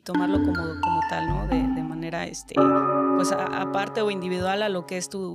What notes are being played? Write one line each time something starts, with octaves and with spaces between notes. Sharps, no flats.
D4
F2
F6
A5
A6
G1
C4
C#3 F#4 G#4 D5 D#6 E6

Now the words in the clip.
tomarlo como, como tal, ¿no? De, de manera, este, pues aparte o individual a lo que es tu